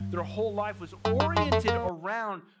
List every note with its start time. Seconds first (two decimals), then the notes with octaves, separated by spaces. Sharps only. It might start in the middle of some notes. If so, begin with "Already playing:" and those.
Already playing: G2 G3
1.05 F#2 F#3 A3
1.20 G3
1.36 F2 F3 G#3
1.52 A3
1.68 A#3